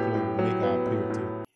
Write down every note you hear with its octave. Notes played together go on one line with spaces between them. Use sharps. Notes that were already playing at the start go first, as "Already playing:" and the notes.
Already playing: A2 F#3 B3 G4
A2
F#3
B3
A2
A2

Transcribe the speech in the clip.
player will make. I appear to